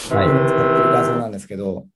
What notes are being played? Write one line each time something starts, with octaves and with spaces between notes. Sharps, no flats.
C3 D#3 E3